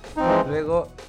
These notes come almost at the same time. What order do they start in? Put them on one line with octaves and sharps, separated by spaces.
D#4 C4 F3 E3 G#3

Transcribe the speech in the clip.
Luego,